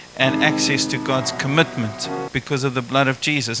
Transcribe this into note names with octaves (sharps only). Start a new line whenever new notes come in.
F2 C3 D#3 G#3
C2 B2 F#3
C#3 F3 A#3 C#4 F#4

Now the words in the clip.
and access to God's commitment because of the blood of Jesus.